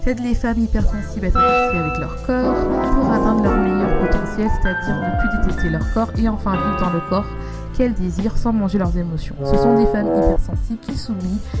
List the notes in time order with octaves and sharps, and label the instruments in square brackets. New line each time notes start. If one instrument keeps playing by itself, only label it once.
[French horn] B3 [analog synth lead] E6
[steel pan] G#3 B3 D4 E4 F#4
C4 D#4 E4
D#3 F3 G3 G#3 C4 C#4
A#3 D4 F#4 A4 A#4
D#3 F3 B3 G4 C#5
G#3 E4 B4
[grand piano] A5
G6
G1
F5
F6
A1
A6
[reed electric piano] D3 F3 C#4 [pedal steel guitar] G4 D#6 [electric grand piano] C#5 B5
[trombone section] C#3
E2